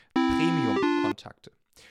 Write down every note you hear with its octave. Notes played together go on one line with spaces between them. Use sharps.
C4 E4
G4
D4 F4